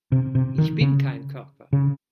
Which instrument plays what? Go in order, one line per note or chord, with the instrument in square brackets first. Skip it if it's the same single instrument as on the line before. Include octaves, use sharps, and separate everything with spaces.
[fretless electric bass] C3
C3
D#3
C#3
C#3